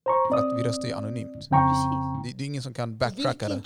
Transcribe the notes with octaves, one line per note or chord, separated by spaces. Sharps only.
C5 A#5 C#6
C4 D5 D#6
F2 C#3 C4 G5 A#5 C#6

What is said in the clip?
För att vi röstar ju anonymt. Precis. Det, det är ingen som kan backtracka Vilken det.